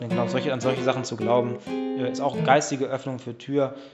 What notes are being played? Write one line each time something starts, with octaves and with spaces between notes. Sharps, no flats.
F#3 B3 E4 F4 C#5
A#3 D4 G#4
F4 F#4 B4 E5
G#3 F#4
C4 G4 G#4
D#3 E3 A3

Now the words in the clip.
Ne? Genau, solche, an solche Sachen zu glauben, äh, ist auch geistige Öffnung für Tür,